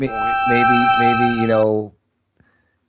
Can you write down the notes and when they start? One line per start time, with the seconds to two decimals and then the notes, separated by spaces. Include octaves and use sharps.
0.11 G5 E6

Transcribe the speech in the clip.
may, point maybe maybe you know